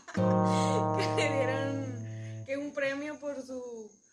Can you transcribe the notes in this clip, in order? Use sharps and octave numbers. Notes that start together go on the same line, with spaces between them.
A2 D#3 F#3 C5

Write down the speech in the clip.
que le dieron que un premio por su...